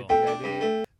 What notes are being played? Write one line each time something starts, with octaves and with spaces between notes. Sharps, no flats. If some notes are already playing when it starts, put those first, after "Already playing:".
A3 G5
D4
G2
A3